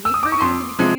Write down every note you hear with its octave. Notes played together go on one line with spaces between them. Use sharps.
E6
D#6
D6
C#6
F2 C6
C3 F3 G#3